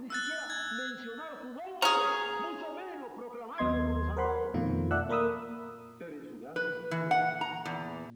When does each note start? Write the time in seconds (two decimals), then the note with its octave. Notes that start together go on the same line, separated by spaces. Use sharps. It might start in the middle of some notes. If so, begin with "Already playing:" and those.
0.10 E6 F#6 A6
0.50 G#6
1.82 C#4 G#4 A#5
3.58 D#2 F#3 B3 D#5 C6 G#6
4.17 A#4 C5 F#5 B5 C6
4.54 F2 B2 D#3 A3 F4
4.91 A4 D5 E5 F#5 E6 F#6
5.09 A#3 A#4 B5 D#6 E6
6.56 B4
6.91 E3
7.11 F#5
7.41 A#5
7.66 E2